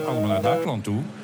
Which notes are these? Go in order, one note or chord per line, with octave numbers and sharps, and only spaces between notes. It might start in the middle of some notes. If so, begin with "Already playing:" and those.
Already playing: D#3
D#5
E5
E3 F5